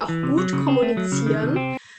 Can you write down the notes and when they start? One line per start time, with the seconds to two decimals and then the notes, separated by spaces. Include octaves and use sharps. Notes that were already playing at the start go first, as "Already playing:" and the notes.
0.09 E3
0.23 C3
0.38 F#3
0.53 C#3
0.68 C4
0.82 A3
0.97 F#3
1.12 C#3
1.26 D#3
1.42 C3
1.56 C4